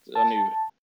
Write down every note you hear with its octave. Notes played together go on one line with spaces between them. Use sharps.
A5